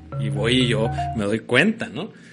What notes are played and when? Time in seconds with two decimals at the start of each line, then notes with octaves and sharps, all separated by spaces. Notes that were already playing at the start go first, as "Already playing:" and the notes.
Already playing: D#2
0.12 C#3
0.36 D#2
0.61 C#3
0.85 D#2
0.98 F5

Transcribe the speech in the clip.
y voy y yo me doy cuenta, ¿no?